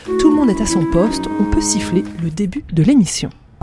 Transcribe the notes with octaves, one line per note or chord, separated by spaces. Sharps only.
A2 F#4
A2
E4
F#2
E2 E4
F#2
D#4
F#2
G#2